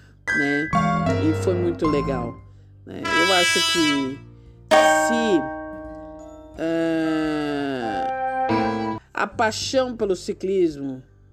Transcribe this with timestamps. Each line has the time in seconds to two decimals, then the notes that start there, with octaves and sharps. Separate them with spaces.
0.28 G6 G#6 B6
0.73 E3 G#3 F5 C#6
1.06 G2 C4 A#4 E5
1.84 A1 C6
3.06 E4
4.71 D#4 C#5 G5
7.04 E5
7.81 C4 G5
8.49 A2 A#3 E4